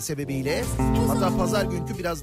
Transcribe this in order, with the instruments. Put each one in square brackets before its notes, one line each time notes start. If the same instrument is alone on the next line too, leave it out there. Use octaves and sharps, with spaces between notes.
[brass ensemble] F2 C3
[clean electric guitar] C3 [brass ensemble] A3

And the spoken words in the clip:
sebebiyle. Hatta pazar günkü biraz